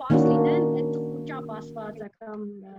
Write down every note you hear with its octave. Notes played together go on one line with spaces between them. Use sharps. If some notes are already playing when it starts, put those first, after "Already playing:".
D#3 A#3 C#4 D4 F#4